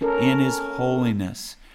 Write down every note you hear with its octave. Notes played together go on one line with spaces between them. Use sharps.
C#4 A4 A#4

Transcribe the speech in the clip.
in his holiness.